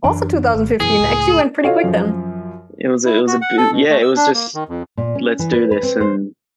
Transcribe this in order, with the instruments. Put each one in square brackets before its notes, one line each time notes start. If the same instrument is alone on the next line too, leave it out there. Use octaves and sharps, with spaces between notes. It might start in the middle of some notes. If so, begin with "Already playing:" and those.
[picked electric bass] F#2 E3 D4
G#1
[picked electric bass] F#2 B2 E3 [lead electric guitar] G#4
[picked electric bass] C#2 A2
[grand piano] F4 F#4 A4 C#5 D#5 F5
F#2 F3
[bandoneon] E4
F#4
F#5
A4
B2
A3
E6
D4
A#3
D#3
F2
[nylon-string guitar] A#2
C#4
E3
B4
B4
C4
C5